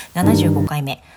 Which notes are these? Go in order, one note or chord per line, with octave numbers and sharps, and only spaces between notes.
G2 D#3 G3